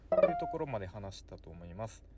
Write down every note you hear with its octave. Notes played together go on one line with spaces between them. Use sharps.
E5
D#5
D5
F5